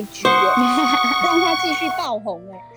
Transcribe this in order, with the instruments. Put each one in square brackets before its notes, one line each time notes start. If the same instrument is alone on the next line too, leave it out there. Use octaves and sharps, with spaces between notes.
[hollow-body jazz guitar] C5 [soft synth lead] F#5 [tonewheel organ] C#6 [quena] D#6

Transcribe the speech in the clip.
IG 哎， 让他继续爆红哎，